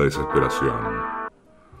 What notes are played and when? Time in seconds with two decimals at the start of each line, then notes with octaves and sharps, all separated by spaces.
0.14 D#3
0.30 A3 B3 C4 E4
0.55 B3 D5
0.81 G3 A3
1.01 G3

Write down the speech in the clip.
desesperación.